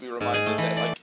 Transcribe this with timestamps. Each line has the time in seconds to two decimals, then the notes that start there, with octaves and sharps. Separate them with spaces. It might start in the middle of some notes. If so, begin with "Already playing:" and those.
0.21 G#2
0.34 G#4
0.46 A3
0.58 E3
0.77 D5